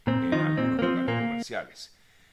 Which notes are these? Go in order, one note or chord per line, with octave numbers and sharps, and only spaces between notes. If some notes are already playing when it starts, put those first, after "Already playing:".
A#2 C4
D#3 F3 D#4
A#2 C4
A#3
F3 C4
A#2 A#3